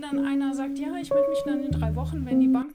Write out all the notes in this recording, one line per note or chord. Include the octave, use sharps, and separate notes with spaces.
C#4
C#5
D4
D#2
C4